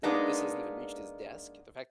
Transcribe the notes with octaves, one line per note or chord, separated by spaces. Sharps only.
G#3 A#3 B3 D4 D#4